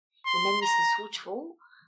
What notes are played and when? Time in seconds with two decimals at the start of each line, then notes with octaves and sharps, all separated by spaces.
0.26 C6
0.62 A#5